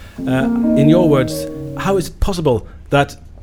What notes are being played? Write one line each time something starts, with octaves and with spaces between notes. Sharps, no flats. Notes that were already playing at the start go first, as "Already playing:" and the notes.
F2
A#3
D#4
D#3
A#4
C#5
C#3
C#4